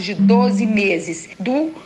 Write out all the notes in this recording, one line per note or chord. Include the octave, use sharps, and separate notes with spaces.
G3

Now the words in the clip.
de 12 meses do